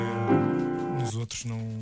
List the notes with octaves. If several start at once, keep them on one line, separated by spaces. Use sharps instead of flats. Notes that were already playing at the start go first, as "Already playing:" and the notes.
Already playing: A#2 G3
D3 F3 C4 G4